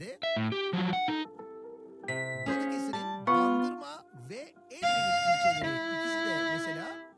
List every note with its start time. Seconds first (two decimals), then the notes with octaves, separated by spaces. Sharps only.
0.23 E5
0.37 A2
0.52 G4
0.73 F3 F#3
0.93 F#5
1.08 D#4
2.08 C3 B6
2.46 C#4 G#4 C5
2.93 G3 A5
3.27 B3 F4 F#5 C#6
4.83 F5
5.65 E4